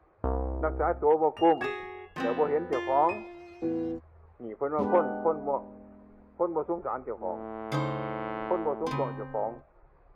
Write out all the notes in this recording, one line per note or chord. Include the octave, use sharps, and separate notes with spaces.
C2
F7
F#4 G#4 G#6 E7
F3 B3 C4
F4
D#7
A2 E3 B3
G#3 B3 D4 G4 B4
A2
C#3 D#4 C5
C#3 C4